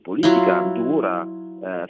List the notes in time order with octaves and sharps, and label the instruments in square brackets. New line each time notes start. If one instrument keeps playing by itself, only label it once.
[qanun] F#3 E4 F4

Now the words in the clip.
politica, dura, eh,